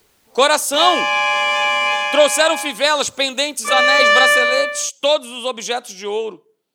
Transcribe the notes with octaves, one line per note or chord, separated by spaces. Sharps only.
D5 G#5 C6
D5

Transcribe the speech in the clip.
coração. Trouxeram fivelas, pendentes, anéis, braceletes, todos os objetos de ouro.